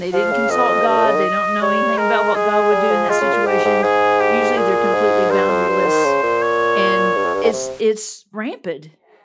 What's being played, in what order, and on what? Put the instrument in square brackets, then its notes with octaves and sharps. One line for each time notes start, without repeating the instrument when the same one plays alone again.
[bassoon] F3 [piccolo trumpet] F5
[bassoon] C#3
[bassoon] F2 [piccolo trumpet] D#5
[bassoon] G#2
[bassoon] G2 [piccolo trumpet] D#5
[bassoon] A#2
C#3
D#3
[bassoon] G3 [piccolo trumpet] C#5
[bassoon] G#3 [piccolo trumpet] A#4
[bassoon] G#3 [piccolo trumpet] G#4
[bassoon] G3
F3
[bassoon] G#3 [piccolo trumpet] F4
[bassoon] C#3
A#2
[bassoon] G#2 [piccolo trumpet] G4
[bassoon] G#2
[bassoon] G#2 [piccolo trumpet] G#4
[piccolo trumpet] G4
[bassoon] A#2 [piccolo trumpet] G#4
[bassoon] G#2
[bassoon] G2 [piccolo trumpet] C5
[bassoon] F2
G2
D#3
C#3
A#2
[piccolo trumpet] C#5
[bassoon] G2
F2
G2
G#2
C3